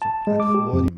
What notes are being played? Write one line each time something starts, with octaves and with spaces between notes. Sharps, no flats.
A5
G#3
D6
G4
F2